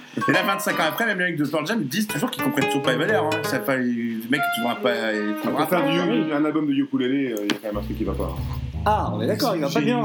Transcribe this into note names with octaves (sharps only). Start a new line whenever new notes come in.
C#6 G6
D#5 F5 B5 C6
D4 D#5 B5 D#6
B4
D4
G#4
D#3
A2
B4
G#3
F5
G#3
D#4
C#4
D#4
B1 A3
C2
F1 C#2 B2
D#2 G#2
A2 F3 A3 B3
E3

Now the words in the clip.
Et là, 25 ans après, même les mecs de Pearl Jam ils disent toujours qu'ils comprennent toujours pas Evader. Hein. Ça fait, le mec, tu vois pas. tu Pour faire pas, un album de ukulélé, euh, il y a quand même un truc qui va pas. hein. Ah, on est d'accord, il va pas bien.